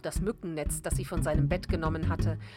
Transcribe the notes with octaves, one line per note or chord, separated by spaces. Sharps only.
E3
D#3
C3
C3
C#3
F#2
F#2
F#2
F#2
G#2